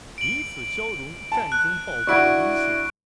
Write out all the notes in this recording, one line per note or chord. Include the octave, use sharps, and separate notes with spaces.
D7 F#7
A5
F#6
D4 E4 F#4 C#6 D7